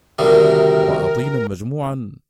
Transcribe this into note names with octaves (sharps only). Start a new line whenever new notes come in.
D2 C3 D#3 G3 A#4